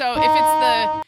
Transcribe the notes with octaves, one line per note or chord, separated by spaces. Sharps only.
D#4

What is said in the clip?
Right. So if it's the